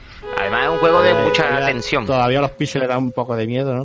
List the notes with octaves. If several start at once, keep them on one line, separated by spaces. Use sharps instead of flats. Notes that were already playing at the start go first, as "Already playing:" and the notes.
G#4 B4